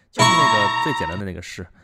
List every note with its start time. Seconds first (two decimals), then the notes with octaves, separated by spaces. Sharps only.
0.19 E4 A#5 C#6